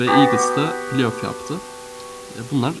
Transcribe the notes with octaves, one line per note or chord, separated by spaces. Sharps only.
B3 F#4 G4 A5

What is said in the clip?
ve Eagles da playoff yaptı. Ee, bunlar